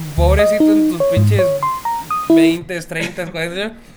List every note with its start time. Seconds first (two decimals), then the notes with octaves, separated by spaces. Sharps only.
0.18 D2
0.39 D#5
0.60 D#4
1.00 C#5
1.17 G#2
1.39 C#5
1.63 C6
1.85 A#5
2.11 D#6
2.30 E4